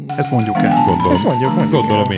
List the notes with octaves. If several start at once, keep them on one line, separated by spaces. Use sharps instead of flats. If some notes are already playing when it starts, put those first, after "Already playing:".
F#5
F#5
F#5
E3 G#3 B3 D4 F5
G5
G#5
A5
A#5
B5
A#5
A5
D3 F3 A3 D4 A#5
A#5
A5
A5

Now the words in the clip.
ezt mondjuk el. Gondolom, Ezt mondjuk, mondjuk Gondolom el.